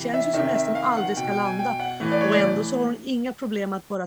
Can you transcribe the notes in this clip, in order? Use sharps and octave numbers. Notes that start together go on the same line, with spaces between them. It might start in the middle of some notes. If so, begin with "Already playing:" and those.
Already playing: C3 E3
E5
C3 D#3 E5
E5
F5
F#5
B2 G5
G5
G#5
G5
F#5
A2 E3
D5
C#5
D5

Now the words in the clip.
känns ju som hästen aldrig ska landa. Och ändå så har hon inga problem att bara